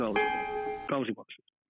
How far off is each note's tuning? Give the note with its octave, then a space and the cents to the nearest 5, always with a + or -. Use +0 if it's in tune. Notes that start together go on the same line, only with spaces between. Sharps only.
G#4 +20 G5 +0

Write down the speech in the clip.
kausimaksut.